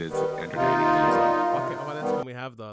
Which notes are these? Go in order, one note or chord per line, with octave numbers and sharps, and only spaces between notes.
D#3 G3 B3
C3 D#4 F4
D#3 G3 B3
C3
D#3 G3 B3